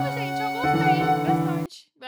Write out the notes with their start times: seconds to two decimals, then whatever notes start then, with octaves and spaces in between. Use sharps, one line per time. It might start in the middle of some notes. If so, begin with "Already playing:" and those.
Already playing: C#3 F#5
0.64 D3
0.73 E3
1.01 D3
1.27 E3